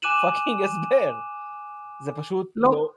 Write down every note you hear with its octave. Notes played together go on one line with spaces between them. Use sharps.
G#5 D6 F#6 D#7 E7 F#7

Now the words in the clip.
fucking הסבר. זה פשוט לא, לא...